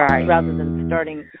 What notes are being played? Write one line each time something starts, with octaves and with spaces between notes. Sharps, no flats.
E2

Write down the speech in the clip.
right. rather than starting